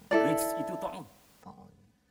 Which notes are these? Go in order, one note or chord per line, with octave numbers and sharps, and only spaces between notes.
E4 A4 D5